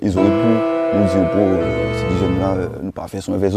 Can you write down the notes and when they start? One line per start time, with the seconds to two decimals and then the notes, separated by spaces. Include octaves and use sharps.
0.17 C3 E4 B4
1.60 C#2 A#2 C#4 G#4 A4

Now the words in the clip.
Ils auraient pu nous dire, bon, euh, ces jeunes-là, euh, nous pas faire son les